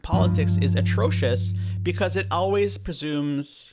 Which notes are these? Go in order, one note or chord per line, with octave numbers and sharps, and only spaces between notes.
G2 F3 G3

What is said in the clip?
politics is atrocious because it always presumes